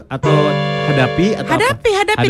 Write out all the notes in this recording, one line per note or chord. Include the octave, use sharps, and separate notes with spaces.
D3 G3 A4 B4 C#5 D5 F5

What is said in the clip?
atau hadapi atau apa? hadapi, hadapi,